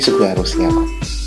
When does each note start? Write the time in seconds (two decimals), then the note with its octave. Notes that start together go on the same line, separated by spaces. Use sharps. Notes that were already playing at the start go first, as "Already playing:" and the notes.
0.08 G4
0.53 E4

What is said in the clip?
siku ya harusi yako.